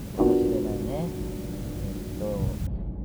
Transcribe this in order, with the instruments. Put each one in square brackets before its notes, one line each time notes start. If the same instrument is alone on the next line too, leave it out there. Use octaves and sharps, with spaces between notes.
[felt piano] B3 D4 F4 F#4 A#4